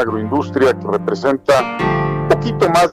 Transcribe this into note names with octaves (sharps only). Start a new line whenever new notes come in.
G2 F3
A#3 D4
A1 D3 F3 G3 A3 G4